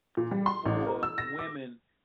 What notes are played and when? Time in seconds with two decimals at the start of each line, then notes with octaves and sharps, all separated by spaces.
0.17 A#2
0.31 G3
0.46 C6
0.66 A1
0.86 A#4
1.03 E6
1.18 A#6
1.39 D6